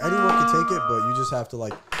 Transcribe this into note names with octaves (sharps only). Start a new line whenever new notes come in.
A#3
D#5